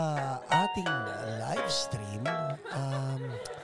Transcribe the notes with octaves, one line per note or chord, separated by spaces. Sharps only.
B2 G#3
F#5 A#5
C#3 E3 F#5
C#3 G#3 C#4
B2 A#3 E5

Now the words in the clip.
ating live stream, um,